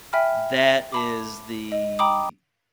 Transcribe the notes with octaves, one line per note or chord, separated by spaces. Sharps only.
E5 G5 G#5 B5 F6
A5 B5 D6
D#5
G5 A#5 B5 D6 D#6